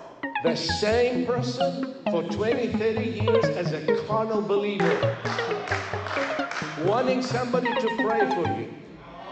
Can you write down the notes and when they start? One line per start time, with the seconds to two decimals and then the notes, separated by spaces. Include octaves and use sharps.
0.23 C#4 A#5
0.35 G#5
0.46 A#3 A#5
0.69 F2 G#5
0.92 F2
1.15 F3
1.38 C3
1.60 F3 F5
1.83 C4
2.06 G#3 D#5
2.29 G#3
2.52 C#4 C#5
2.74 G#3
2.97 G#2
3.20 G#2
3.28 A#4
3.35 C5
3.43 D#3 C#5
3.65 D#3
3.88 G#3 A#4
4.11 C#3
4.35 G#3
4.56 C#4
4.79 F3 G4
4.91 G#4
5.03 A#2 C#5
5.25 A#2 G#4
5.38 A#4
5.47 F3 G#4
5.71 G2 G4
5.93 G2 G#4
6.17 C#4 C#5
6.30 D#5
6.39 C#4 F5
6.62 D#3
6.84 C3
7.08 G3
7.30 C3
7.54 F3
7.65 A#5
7.72 G#5
7.76 C4 A#5
7.87 A#5
7.98 C4 A#5
8.10 G#5
8.20 C4 G5
8.31 G#5
8.45 G#2 G5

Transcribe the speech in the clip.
the same person for 20, 30 years as a carnal believer. Wanting somebody to pray for you,